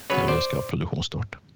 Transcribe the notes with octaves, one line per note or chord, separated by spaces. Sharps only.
C#3 F#3 B3 B4 C#5
C5 D5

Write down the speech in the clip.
där vi ska ha produktionsstart.